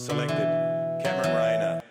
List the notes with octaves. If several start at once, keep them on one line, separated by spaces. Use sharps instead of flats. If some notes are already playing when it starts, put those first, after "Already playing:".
Already playing: B2
D3
E3
F#3
E3